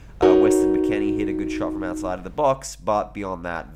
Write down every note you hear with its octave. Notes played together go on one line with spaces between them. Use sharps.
D#4 F#4 A#4 B4 C#5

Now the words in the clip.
Uh, Weston McKennie hit a good shot from outside of the box, but beyond that,